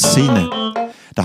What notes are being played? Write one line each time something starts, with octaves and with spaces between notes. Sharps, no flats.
A3 D4
B3
A#3 C#4
B3
A3 C4
A#3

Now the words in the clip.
Szene, da